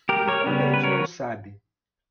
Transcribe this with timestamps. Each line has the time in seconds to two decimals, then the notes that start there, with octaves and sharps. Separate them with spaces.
0.09 G4 A#4
0.28 A#4 C#5
0.46 C#3 G3 B3
0.74 B4
0.83 A#4 C#5